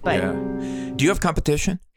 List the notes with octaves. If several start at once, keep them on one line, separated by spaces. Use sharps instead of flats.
C3 F#3 G3 C4 G#4 A#5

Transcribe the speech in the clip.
But yeah. Do you have competition?